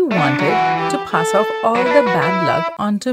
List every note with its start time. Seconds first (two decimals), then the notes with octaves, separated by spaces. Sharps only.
0.12 A3
0.17 B3 D4
0.40 F#3
0.49 E3 F#4
0.80 G4
1.12 A4
1.75 F#3 B4
1.86 E4
1.91 D4
2.07 F#4
2.22 E4